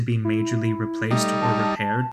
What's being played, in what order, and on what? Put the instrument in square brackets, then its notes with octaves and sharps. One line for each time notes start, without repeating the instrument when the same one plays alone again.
[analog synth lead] E4
[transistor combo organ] G3 D#4 [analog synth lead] A3
[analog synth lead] A5